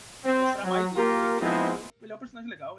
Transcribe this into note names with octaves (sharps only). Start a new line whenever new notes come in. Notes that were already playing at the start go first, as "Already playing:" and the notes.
C4
F#3
A#3 F4 G4 A#4
F3 G#3 B3 C4 D#4 E4